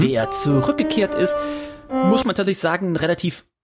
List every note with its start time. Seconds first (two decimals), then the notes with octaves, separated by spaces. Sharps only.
0.21 G4
0.50 D4
0.78 D#4
1.07 D4
1.90 C4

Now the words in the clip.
der zurückgekehrt ist. Muss man tatsächlich sagen, relativ